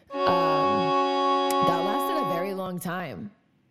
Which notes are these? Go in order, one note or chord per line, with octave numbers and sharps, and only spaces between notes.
C#4 F#4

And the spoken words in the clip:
Um, that lasted a very long time.